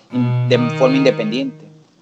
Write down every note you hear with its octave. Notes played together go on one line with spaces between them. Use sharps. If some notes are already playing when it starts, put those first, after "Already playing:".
B2
D#3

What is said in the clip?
de forma independiente.